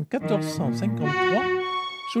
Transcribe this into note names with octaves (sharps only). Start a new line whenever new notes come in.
D#3
A#2
F#4
C#6